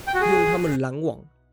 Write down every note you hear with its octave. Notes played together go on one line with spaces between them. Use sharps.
G5
F#4
G#4